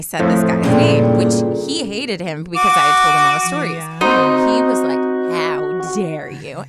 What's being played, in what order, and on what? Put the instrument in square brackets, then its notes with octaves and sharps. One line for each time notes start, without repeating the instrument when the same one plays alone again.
[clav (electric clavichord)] F2 A2 F3
[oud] G2 A#2 [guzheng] D3 C6 [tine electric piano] C#4 G#4 D5
[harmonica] F#4 D6
[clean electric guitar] C4 C5 C6 [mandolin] D#4 [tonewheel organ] F#4